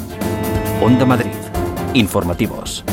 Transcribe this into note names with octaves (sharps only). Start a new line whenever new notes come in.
G#2 A3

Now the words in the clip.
Onda Madrid. Informativos.